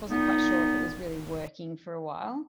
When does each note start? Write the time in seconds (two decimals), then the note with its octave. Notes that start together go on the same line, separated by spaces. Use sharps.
0.09 A#2 B3 D#4